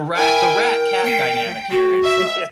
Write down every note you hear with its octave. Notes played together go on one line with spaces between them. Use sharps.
E4 A#4 G5 G#5
G5
F#4
E5